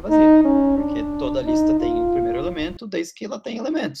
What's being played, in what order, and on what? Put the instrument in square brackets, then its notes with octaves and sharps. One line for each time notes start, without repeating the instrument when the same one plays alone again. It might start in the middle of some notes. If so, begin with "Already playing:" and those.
[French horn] D#4
C#4
D4
D#4
F4